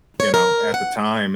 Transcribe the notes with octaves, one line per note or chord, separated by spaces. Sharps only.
C#5
A#4
F#5